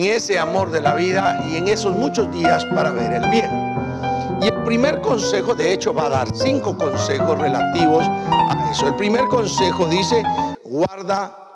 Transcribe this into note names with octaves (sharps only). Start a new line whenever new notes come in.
D4
A#3
D#5
E5
A2
F#3 F5
C#3
F5
F1
A3
F3
F2
B3 F5
F#3
D#2
G3 G5
B2
F1
B3 G5
F#3
D5
D#2
F3 C#5
C#3
B4
E1
D4 A#4
A#3
A#4
A2
G#2 C5
F#3
D5
G#2
D#5
F#3 E5
F#5
C#3
F5
G#1
F#5
G3 G5
E3
A#5
A5
D2
B3 A#5
G#3
B5
C#2
F2 A#5
E3
A#5
F2 A5
G#5
C#4 A5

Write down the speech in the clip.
ese amor de la vida y en esos muchos días para ver el bien. Y el primer consejo, de hecho, va a dar cinco consejos relativos a eso. El primer consejo dice, guarda